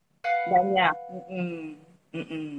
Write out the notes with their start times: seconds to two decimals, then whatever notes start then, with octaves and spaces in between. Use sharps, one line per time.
0.24 B4 F5 F#5